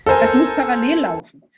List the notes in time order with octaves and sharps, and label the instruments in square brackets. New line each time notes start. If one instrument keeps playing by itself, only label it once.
[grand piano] A4 A#4 C5 G#5